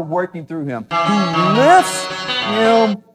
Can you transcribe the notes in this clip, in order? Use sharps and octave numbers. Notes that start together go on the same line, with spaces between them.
E3
C#4
D#3
A#4
F#3
F#3
B3
A2
C4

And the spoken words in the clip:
working through him, who lifts him